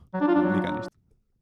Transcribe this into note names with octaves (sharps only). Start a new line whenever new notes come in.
F#3
D4
F4
D4
F#3